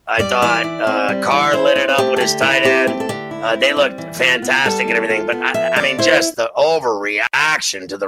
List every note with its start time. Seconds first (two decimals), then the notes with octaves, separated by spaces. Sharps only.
0.19 G3 D5
0.42 E3 D5
0.64 E4
0.87 C4
1.08 G3
1.31 E3
1.53 E4 C5
1.76 C4
1.98 A3 G4
2.16 A4
2.20 D3 G4
2.42 E4 B4
2.64 C4 G4
2.87 A3 G4
3.00 A4
3.09 D3 G4
3.31 E4
3.54 C4
3.77 G3
3.98 E3
4.20 F4
4.42 B3
4.65 G3 A4
4.88 E3
5.10 F4
5.32 B3
5.54 F3 E5
5.76 D3 D5
5.99 E4 C5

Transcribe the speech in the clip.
I thought uh, Carr lit it up with his tight end. Uh, they looked fantastic and everything, but I, I, mean, just the overreaction to the